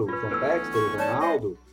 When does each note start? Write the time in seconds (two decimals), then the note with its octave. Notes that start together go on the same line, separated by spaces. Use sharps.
0.08 C#4 F4 B4
0.31 E2 A2 D3 B4 E6
0.73 C#6
0.99 C#5 D5 A5
1.21 G#3 C#4 C5 D#5